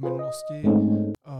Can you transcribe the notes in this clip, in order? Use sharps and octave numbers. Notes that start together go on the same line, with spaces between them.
F4 G#4 B4 C5
D#5
G#2 G#3 A3 C4 C#4 D#4